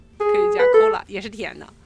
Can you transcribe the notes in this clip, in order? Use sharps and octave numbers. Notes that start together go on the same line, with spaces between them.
G#4
B4
A4